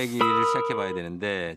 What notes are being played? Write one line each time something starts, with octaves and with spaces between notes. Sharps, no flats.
A#4 B5 D#6 E6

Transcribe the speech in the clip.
얘기를 시작해 봐야 되는데.